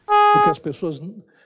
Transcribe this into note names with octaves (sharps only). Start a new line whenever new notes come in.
G#4